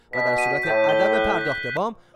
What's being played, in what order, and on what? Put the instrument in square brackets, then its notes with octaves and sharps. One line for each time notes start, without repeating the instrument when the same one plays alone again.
[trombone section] B2 [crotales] B6
[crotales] D#7
[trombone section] A2 [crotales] G6
[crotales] G7
F#6
B6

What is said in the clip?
و در صورت عدم پرداخت وام